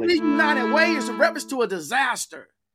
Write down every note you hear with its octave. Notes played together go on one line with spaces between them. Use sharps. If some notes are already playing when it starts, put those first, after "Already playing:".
A3 E4